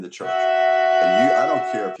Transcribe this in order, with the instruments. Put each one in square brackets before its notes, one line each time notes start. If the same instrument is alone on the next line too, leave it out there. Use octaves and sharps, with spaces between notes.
[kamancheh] F#4 E5